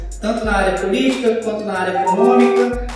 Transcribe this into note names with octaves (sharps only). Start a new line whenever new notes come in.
G5
A#5
G4